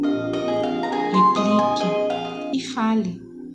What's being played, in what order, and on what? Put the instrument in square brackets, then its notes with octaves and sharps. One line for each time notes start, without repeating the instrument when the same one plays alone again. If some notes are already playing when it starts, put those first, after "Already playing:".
[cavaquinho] D#5 F5
D#5
G#4
F5
A#5
G#4 G#5
C6
D#5 D#6
G#5
G#4 D#5
F5
D#5